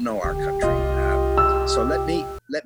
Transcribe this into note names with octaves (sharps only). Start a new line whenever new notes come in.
D3 G4
C2 C3 F4 D#5
E6